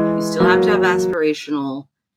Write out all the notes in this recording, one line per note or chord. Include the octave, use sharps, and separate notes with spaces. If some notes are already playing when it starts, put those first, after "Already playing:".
Already playing: E3 G#3
F#3 A#3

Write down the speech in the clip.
you still have to have aspirational.